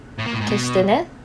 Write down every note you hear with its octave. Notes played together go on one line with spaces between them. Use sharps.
A2
A#3
A2
G#2
B2